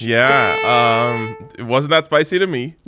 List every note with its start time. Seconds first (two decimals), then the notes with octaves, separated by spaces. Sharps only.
0.25 A4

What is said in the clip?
yeah. Um, it wasn't that spicy to me.